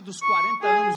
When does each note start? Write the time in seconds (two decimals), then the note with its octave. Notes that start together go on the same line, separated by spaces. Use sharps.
0.23 C#6
0.62 G#4